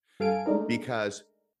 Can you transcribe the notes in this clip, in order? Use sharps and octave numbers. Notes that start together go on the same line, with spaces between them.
G2 A4 F5 G#5 D7
G#3 A3 D4 D#4 A#4